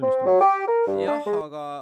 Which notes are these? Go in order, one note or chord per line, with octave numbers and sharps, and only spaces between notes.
C4
F#3
G4
A#4
G2
D4
G#3